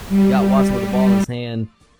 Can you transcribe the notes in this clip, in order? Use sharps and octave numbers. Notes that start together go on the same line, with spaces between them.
G3
G3